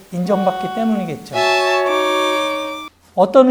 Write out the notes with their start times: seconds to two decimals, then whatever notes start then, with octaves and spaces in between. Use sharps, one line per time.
0.27 F#4
1.34 F#4 C#5 E5 G#5 A5
1.88 D#4 D6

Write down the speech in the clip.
인정받기 때문이겠죠. 어떤